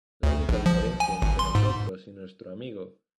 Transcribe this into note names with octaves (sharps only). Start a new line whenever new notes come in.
D2
A#1
F3
G#5
G#1
C6
G#2